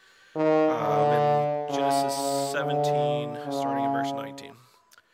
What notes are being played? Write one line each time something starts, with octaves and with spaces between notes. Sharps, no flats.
D#3
D3
C#3
C#3
D3
C#3